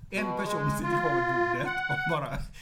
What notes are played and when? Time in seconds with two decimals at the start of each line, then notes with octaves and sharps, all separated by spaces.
0.14 B2
0.44 G#3
0.83 F4
1.66 F#5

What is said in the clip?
En person sitter kvar vid bordet och bara...